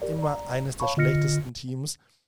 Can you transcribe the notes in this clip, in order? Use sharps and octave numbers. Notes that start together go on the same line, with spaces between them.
G4 A#4 D5
D5 A#5
C#5 F5 A5 B5 C#6
D3 F4 D#5 F6 A#6 C#7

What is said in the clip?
Immer eines der schlechtesten Teams.